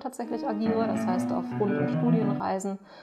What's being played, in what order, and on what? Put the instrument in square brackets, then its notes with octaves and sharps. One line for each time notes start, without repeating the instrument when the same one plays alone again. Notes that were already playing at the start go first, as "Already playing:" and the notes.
[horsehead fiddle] D#4
[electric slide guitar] G#2 [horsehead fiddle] C#4
[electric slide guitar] A2
A2
[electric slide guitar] A#2 [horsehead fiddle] B3
[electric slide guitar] B2 [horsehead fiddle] B3
[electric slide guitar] D3
C#3
D#3
E3
D3